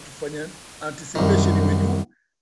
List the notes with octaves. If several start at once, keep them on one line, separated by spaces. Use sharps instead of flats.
C2 F#2 D#3